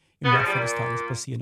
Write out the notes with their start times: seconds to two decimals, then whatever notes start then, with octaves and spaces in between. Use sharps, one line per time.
0.24 B3
0.32 C#3
0.39 F3
0.47 G3
0.55 A#2